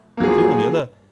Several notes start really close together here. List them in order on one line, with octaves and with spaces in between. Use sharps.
A#3 F#3 G#4 F3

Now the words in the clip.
所以我觉得